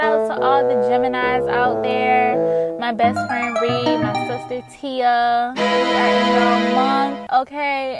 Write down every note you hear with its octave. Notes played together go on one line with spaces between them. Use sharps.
A3
B2
C#2
A2
E3
G#2
F5
G#5
D6
E5
B2
D#4
B2
G4
G#3 E4 B4 D#5 F5